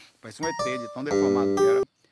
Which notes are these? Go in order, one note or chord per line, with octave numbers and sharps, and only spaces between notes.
A#5
D5
G2
G4